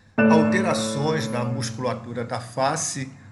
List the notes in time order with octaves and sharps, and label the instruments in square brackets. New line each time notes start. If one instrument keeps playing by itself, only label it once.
[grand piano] A2 A3 D5 F#6 E7